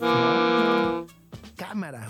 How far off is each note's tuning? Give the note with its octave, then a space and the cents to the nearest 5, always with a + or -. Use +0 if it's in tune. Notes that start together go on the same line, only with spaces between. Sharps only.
E3 +35 A#3 +30